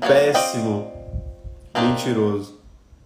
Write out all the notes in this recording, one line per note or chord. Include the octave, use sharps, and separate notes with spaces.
F#3 A#3 B3 C#5 D5
C4 F4 D5 D#5 G5
A#3 C4 D4 D#4 G4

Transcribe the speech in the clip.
péssimo mentiroso.